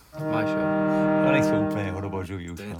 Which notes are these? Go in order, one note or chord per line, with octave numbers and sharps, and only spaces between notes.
D#3 G3